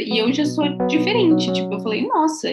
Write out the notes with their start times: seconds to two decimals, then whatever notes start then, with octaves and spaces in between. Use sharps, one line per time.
0.11 F#3 B3
0.28 B2
0.45 B2
0.62 F#3
0.80 F#3 B3
0.97 B2
1.14 B2
1.31 F#3
1.48 F#3 C#4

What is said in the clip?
e eu já sou diferente. Tipo, eu falei, nossa,